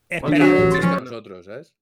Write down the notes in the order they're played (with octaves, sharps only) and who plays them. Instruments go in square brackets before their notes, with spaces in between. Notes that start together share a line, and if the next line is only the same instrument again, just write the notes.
[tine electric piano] D#3 D4
[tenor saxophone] F#3
[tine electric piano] A1 C#4
C6 A6
[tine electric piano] F3 [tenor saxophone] C#4